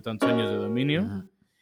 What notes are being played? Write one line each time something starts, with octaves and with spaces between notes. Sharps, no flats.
C#4 F#4 A#4 D#5